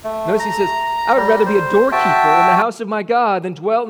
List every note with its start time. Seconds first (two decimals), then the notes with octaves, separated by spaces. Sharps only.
0.04 A3
0.39 A#5
1.17 G3
1.46 C5
1.92 F#4 E5 G5 A5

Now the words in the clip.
Notice he says, I would rather be a doorkeeper in the house of my God than dwell in